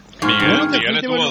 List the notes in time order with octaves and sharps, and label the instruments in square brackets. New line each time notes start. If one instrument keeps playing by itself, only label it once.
[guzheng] G#2 [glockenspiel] C#6 F6 G#6
[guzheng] G2